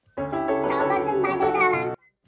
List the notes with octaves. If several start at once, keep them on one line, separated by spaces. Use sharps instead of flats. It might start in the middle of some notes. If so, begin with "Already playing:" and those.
D2 C#4
D2 E4 G4
C#3 A4 C#5
F#3 G4 B4
D2 A4 C#5
D2
C#3
F#3
B1 F#4 A4
B1
B2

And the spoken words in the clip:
找到真芭蕉扇了？